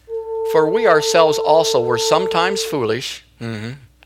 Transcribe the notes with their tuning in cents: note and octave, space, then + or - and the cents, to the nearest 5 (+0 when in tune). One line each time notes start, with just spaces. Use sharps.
A4 +25